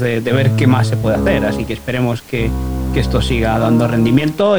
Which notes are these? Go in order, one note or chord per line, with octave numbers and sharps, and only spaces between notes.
A2
C#2
C2
D#3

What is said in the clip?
de, de ver qué más se puede hacer. Así que esperemos que, que esto siga dando rendimiento